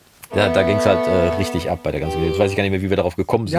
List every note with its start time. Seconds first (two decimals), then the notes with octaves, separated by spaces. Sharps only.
0.32 A3 B3
2.03 G2 G4